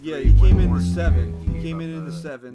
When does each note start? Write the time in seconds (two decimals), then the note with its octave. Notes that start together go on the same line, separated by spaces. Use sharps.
0.24 G1
0.51 F2
1.07 E2
1.47 E3